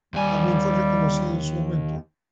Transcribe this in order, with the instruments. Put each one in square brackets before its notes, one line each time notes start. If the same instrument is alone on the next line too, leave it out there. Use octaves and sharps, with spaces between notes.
[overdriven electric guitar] D#2 G#5 [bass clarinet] G3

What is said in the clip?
también fue reconocido en su momento